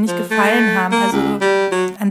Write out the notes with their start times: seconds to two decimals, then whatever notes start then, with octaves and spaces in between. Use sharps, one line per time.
0.08 F3
0.31 A3
0.92 A#3
1.12 C#2
1.41 G3
1.72 F#3